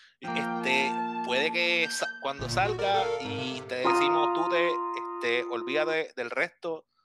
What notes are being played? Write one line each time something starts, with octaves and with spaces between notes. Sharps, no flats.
F3 A#3 G5
A5
G6
G1 A#2
F#4
A#4 D5
A4 A#4 F5
G#2
C3
F4 A#5 D#6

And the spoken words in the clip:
este, puede que cuando salga y te decimos tú te, este, olvídate del resto,